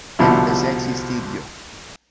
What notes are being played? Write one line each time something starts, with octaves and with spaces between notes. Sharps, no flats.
C2 B2 D3 F3 E4